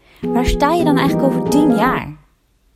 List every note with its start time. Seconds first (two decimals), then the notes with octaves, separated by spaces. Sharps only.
0.23 F3 B3 G#4
0.80 E3 B3 G4
1.06 F3 G3 A#3 B3 D#4
1.46 B3 C#4 G#4 A4
1.70 F5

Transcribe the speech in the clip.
waar sta je dan eigenlijk over tien jaar?